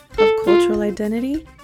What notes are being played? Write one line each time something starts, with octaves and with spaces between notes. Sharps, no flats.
A4
F4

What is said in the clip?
of cultural identity